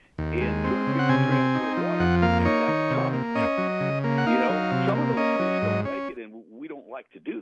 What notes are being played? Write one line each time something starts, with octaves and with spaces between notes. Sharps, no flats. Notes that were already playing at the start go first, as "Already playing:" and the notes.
D#2
G#3
C4
C#3
F#5
C3 G#5
C4
D#4
F3
F2 F#5
A#3 F5
D#4 C#5
D#3
C3
A#3
C#4 D#5
F#3
C#3
A#3
F#5
D#4 F5
F#3
C3
A#3
C#4 D#5
F#3
G#2
C#4